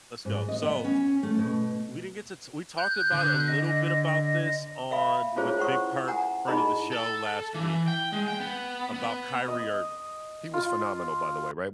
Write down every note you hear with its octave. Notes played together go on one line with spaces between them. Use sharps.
G#2
D#5
B3
C#4
A3
B2
F#6 G6
D3
D#5
E5 F5 B5
C#4 E4 F4 G#4 C5 C#5
E4 C5 F#5 C#6
F#5 G#5 A#5
D#4 E4 G#4 D#5 A#5 B5
A4
E3
G5
G#3
G5
B3
B3
D#5
F4